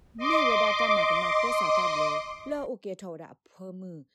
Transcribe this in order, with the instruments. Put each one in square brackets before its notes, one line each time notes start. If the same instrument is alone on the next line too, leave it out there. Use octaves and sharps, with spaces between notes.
[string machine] D#5 C6 D6